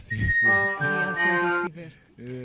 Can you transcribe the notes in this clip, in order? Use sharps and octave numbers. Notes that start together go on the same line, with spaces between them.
A#6
A#6
G3
D3 G6
F3 A#6
G6
F6